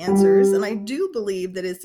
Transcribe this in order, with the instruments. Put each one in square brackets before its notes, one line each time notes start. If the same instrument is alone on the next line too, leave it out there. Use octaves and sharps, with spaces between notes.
[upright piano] G3